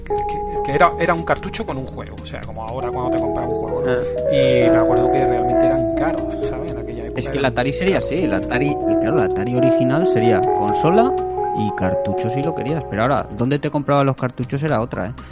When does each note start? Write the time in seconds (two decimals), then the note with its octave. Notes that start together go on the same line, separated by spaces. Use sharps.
0.10 G#4 G#5
0.55 G#4 G#5
2.81 F#4 F#5
3.03 E4 E5
3.26 G#4 G#5
3.48 A4
3.71 B4
4.16 D#5
4.26 C#5
4.36 B4
4.45 C#5
4.61 E4 E5
4.91 F#4 F#5
5.21 F#4 F#5
5.44 F#5
5.51 E4 E5
5.96 D#4 D#5
6.41 G#4
6.86 G#4
7.32 A4
7.62 B4
7.92 C#5
8.22 D#4 D#5
8.52 F#4 F#5
8.82 E4 E5
9.12 F#4 F#5
9.57 E4 E5
10.02 F#4 F#5
10.24 F#4 F#5
10.47 G#4 G#5
10.70 G#4 G#5
10.93 F#4 F#5
11.37 G#4 G#5
11.83 C#5
12.13 F#4 F#5
12.43 G#4 G#5